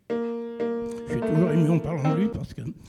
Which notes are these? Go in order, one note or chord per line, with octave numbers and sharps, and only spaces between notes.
A#3
A#3
A#3
A3
A3
A#3
C4
A#3